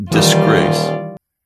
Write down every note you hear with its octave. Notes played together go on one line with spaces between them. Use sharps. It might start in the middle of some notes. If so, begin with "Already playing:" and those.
D#1 D#3 E3 G3 F4 D5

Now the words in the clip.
disgrace,